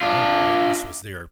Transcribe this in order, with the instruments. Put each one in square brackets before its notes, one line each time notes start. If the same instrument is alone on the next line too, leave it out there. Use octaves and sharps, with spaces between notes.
[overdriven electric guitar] D4 F4